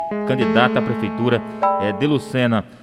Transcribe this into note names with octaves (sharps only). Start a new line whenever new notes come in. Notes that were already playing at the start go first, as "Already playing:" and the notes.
Already playing: E5 G#5
G#3
A3
D5 G5 B5 E6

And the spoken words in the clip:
candidata à Prefeitura é, de Lucena.